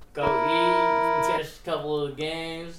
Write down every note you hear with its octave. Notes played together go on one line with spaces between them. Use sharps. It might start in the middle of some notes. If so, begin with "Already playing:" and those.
E4 A#4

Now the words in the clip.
go eat. You can catch a couple of games.